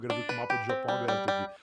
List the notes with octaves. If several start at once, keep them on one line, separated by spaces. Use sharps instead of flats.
D4
B4
G4
C4
G3
G3
G3